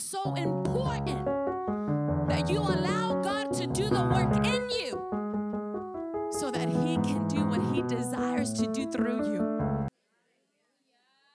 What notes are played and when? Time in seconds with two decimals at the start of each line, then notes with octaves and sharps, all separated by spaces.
0.25 C#3
0.45 F#3
0.66 C#2
0.86 C#2
1.06 F#4
1.26 C#4
1.47 F#4
1.68 G#3
1.88 D3
2.08 E2
2.28 E2
2.48 D3
2.69 F#3
2.89 F#3
3.10 C#4
3.30 C#4
3.51 B2
3.70 C#2
3.91 B2
4.10 C#2
4.31 G#3
4.51 B4
4.72 B4
4.93 F#4
5.12 G#3
5.33 G#3
5.53 G#3
5.74 F#4
5.94 E4
6.14 G#4
6.34 G#4
6.55 E3
6.75 B3
6.95 G#2
7.16 E3
7.36 G#2
7.56 B2
7.77 B2
7.97 B3
8.17 B3
8.37 A2
8.59 A3
8.79 E4
8.98 A3
9.19 D4
9.39 A3
9.59 C#2